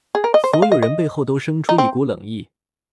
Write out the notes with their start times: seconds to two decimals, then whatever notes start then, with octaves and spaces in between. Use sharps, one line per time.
0.15 G#4
0.24 A#4
0.34 D#5
0.44 C5
0.53 D#5
0.62 F5
0.72 D#5
0.83 D#5
1.69 D#4
1.78 C4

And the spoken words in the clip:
所有人背后都生出一股冷意，